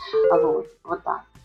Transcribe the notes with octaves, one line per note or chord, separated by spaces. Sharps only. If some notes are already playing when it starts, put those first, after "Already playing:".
A4
C5
A#4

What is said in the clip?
А вот, вот так.